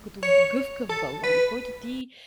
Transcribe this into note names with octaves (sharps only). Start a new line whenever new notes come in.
C#5
A4
B4